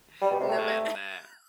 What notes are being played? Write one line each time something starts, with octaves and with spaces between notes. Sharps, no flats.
G3
B2
C3
A3